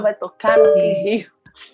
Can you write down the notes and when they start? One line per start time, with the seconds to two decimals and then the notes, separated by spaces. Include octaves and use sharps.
0.48 D5
0.56 A4
0.65 D5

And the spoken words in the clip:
vai tocar no Rock in Rio.